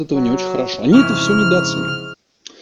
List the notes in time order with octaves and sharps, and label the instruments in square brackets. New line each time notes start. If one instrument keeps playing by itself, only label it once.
[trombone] F#3
[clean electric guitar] F2 C#3 E4 [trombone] G#2 [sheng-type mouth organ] F6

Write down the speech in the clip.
этого не очень хорошо. Они это все недооценили.